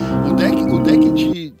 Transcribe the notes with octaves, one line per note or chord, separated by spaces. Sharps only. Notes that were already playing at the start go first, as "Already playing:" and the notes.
Already playing: C2
C3
C2 C4
D#4
C2
C4
C3 A#3
D#4
D#3
D#4
D#3